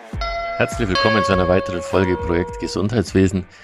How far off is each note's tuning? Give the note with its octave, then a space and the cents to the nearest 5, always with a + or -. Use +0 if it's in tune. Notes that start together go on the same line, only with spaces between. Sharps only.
F5 -45
C#5 -10
A#4 +40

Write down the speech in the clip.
Herzlich willkommen zu einer weiteren Folge Projekt Gesundheitswesen.